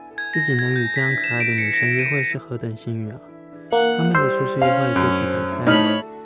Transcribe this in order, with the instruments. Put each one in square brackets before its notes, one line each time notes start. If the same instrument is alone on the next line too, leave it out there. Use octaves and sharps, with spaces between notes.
[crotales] G#6
A#6
G#6
G6
B6
E7
D7
C#7
A#6
D#7
[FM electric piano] A#3 [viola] F#5
[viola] G3 [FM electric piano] C5 [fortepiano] E6
[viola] C#4 [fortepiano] F5
[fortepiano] F#2
[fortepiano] A2 D#4 F6 [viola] C#5 B5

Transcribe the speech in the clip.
自己能与这样可爱的女生约会是何等幸运啊！他们的初次约会就此展开了。